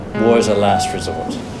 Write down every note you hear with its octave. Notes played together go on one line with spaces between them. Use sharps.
G#3
F#5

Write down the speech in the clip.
war is a last resort.